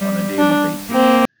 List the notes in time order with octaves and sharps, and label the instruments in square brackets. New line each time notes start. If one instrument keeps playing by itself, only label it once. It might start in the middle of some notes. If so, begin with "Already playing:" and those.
Already playing: [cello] G3
[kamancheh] D4
[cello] A#3 [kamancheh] C4